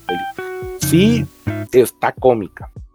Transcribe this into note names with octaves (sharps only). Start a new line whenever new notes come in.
G5
F#4
F2 C#3 D#4
G#2 D#4 F4 E5